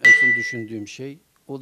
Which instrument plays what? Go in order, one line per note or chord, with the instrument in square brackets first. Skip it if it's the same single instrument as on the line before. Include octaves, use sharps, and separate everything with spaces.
[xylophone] B6